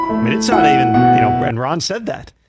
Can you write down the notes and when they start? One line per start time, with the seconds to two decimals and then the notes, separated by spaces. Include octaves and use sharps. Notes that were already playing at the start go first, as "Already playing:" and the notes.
Already playing: E4 B5
0.09 A3
0.52 E4 F#5
0.94 B2 F#5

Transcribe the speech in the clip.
I mean, it's not even you know. And Ron said that